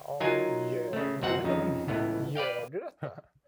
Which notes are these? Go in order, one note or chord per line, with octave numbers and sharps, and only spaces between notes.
F#3 D#4 F4 A#4 G#5
C#3 A3
C#2 F#2 C4 F#4 F#5
F2 C#3 D#4
C#2 A2 E3 B3
B4 D5 F5 G5